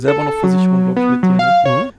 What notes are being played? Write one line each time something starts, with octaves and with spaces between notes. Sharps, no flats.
A4
F#3
B3
F#3
F5
C#5